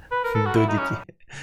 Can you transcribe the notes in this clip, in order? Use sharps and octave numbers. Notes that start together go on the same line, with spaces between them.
B4
A#4
A4
F#4
E4
D#4
C#4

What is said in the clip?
додики.